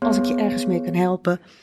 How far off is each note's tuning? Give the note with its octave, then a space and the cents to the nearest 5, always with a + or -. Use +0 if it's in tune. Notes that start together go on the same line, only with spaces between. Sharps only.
B3 +0 G#4 +0 C#5 -10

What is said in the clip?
als ik je ergens mee kan helpen,